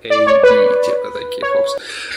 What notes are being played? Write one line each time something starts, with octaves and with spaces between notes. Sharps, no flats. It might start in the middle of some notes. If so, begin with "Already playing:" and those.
D5
C#5
B4
C#5